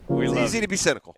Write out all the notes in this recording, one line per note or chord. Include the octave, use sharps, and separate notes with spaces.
C#3 F3 A#3 C#4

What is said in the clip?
we It's love easy you. to be cynical.